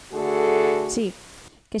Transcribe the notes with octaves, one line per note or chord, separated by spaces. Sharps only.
D3 A3 F#4 G#4 A4